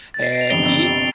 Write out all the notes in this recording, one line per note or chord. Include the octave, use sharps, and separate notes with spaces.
A6
C7
D7
F7
G1 F2 C3 D7 G7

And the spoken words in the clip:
É, e